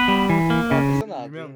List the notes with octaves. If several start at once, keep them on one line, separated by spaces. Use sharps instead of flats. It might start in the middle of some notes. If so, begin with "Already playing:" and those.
Already playing: B3 B4
G3
E3
A#3
C#3